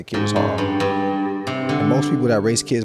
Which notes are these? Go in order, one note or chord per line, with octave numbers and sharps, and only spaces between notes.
G#2
F#2
G2
G2
C3
D3